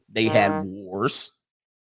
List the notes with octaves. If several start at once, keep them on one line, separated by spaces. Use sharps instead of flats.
D#3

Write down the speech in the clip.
They had wars.